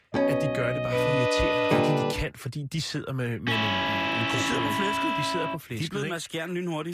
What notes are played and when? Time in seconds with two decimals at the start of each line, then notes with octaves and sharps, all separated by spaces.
0.14 B1 B2 C#4 D#5
0.92 D4 B4
1.71 A#2 D3 G3
3.48 C#4 E4